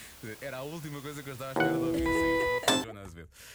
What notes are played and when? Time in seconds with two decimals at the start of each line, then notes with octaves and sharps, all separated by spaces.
1.56 D#2 E3 F#5
2.06 B4
2.68 F1 C3 A5